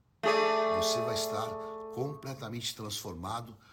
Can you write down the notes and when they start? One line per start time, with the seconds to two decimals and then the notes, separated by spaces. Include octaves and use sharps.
0.23 A3 G#4 D5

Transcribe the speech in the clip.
você vai estar completamente transformado